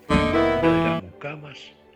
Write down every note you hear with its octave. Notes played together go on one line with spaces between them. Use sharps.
F1 D3 A#3 D#4
D#3 B3 E4
E3